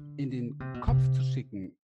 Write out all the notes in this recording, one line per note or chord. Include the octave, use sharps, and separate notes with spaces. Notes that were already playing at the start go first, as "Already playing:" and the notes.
Already playing: D3
C3
B2
C3